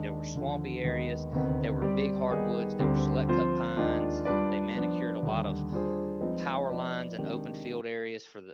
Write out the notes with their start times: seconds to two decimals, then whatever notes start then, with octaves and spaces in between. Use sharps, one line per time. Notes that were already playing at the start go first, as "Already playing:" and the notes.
Already playing: D#2 D#3 G#3 D4
0.36 D#2 D3 F3
0.85 D#2 D#3 G#3 B3 D#4
1.33 D2 C3 D#3 B3
1.82 G3 C4 G4 D5
2.31 D#3 G3 B3 D#4 G#4
2.79 D2 D3 G3 C4 G4
3.28 F3 C4 F4 C5
3.77 D#2 D#3 G#3 D4 F4
4.25 G3 D4 F4 B4 D5
4.74 F3 B3 D4
5.23 D#2 D3 G3
5.72 G3 D4 F4 G#4 C5
6.21 F3 G#3 C4 D#4 B4
6.69 F3 B3 D#4 B4 D5
7.18 C3 D#3 G#3 D4 G4